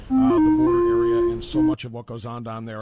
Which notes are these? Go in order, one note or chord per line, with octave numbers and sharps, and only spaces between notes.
C4
F4
D#4
D#4
F4
D#4